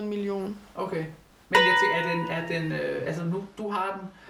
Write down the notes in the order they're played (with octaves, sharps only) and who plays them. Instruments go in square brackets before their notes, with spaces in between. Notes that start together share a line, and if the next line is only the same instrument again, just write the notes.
[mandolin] B4 [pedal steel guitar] A#5